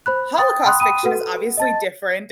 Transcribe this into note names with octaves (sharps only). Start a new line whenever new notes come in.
C5 B5 F#6
G5 D#6 A6
F#5 G5 B5 C6 D#6 F#6
G5 B5 D#6 D#7
F#4 A4 B4 F#5
D#5 A5 A6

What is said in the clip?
Holocaust fiction is obviously different.